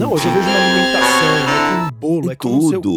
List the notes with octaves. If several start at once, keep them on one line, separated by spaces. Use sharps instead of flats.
F2 E4 A#4 G5 A#5
C4 G4 F6 G#6
B2 C#5 C#6
D3 E4 A5 A#5 E6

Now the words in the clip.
Não, hoje eu vejo na alimentação, é com um bolo, em é com tudo, não